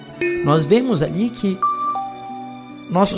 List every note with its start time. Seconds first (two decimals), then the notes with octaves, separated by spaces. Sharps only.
0.21 F4
1.62 D6
1.95 G5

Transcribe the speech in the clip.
Nós vemos ali que nosso